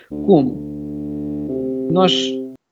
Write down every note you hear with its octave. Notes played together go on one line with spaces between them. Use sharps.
D2
C3